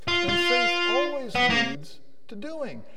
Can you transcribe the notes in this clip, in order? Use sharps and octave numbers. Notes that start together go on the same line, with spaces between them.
F4
F4
B3
A#3